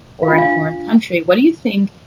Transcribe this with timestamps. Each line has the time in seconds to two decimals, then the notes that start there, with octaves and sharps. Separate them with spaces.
0.23 F5
0.28 F4
0.33 D4
0.38 F5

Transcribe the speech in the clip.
or in a foreign country, what do you think